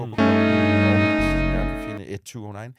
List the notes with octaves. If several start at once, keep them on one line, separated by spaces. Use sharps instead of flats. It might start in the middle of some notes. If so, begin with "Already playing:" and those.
G2 A3 C#4 D#4
F#1